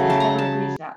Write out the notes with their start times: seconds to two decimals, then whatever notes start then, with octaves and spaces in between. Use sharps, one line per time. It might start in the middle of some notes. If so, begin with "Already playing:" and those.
Already playing: C#3 F#3 A3
0.10 A5
0.20 A#5
0.38 A5